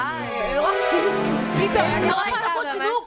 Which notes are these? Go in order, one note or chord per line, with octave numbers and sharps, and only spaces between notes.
C#5 G#5 D6
G4 G#4 B4 D#5 E5 F#5
D3 F3 A3
C4 E4 F4
A2 G#3 F#4 G#5 C7 D7